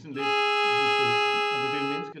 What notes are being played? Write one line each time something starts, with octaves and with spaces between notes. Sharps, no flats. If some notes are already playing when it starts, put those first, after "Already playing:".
G#4 E6